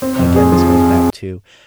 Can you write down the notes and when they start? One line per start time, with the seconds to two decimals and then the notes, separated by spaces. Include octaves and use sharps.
0.02 C4
0.19 F2
0.36 G#4
0.52 F3
0.69 C4